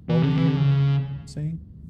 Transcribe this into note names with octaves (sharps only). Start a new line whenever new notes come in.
E3
D3
E3
D3
C#3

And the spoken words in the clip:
What were you saying?